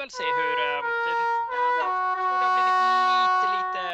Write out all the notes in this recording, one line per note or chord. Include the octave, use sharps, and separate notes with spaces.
B4
A#4
B4
F#4
F#4